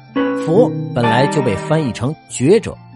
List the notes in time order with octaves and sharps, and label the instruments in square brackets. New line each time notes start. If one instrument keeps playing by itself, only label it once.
[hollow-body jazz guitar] C#4 B4
[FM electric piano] B2 D#3
[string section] G3 D#4 [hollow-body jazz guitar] D5 G#5 A5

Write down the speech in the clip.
佛本来就被翻译成觉者，